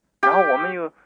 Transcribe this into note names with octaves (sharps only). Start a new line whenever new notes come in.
G4